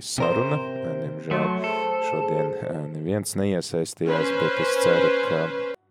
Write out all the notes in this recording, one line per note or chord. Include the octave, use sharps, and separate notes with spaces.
C3 A#4 C5
F#3 A3 F#4 C6
G#4 A4 C5
C#4 B4 C5